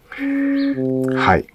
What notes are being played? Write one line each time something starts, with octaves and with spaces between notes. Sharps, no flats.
C#4
C3